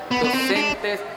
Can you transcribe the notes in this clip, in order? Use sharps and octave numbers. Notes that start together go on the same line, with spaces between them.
B3
B3
C4
D4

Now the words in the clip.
docentes,